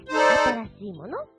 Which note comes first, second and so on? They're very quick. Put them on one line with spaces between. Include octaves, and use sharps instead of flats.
C5 D#4 A4 D5